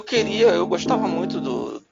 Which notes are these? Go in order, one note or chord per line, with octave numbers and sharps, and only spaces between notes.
F2 D#3 A3 C4
F2 D#3 A3 C4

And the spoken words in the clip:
queria, eu gostava muito do,